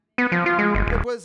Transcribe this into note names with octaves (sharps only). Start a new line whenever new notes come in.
B3
F3
F4
G#3
G1
D#1